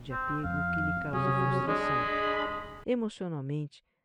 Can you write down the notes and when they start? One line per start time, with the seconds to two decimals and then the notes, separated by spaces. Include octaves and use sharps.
0.11 C4
0.44 F2 F5
1.13 C3 F#3 C#4 G#4
1.68 G#3 D4 G#4 D#5 B5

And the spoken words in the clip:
de apego que lhe causa frustração. Emocionalmente,